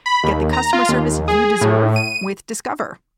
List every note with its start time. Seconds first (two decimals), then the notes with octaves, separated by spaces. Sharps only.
0.06 B5
0.23 D#2
0.53 A#5
0.73 F4
0.89 D#2
1.28 G#4
1.61 A2
1.96 D#7